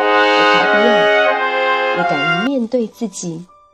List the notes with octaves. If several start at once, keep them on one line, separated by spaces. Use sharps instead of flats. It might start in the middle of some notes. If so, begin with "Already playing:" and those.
Already playing: D#4 G#4 C5 F#5
C#4 G#4 D#5 F#5
C4 F4 G#4 C5
F#4 C5 F5